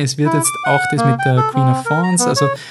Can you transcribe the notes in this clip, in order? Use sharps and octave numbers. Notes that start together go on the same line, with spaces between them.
E4
D6
F#5
A#3
G5
A4
C4
A#4
A#5
B3
C#5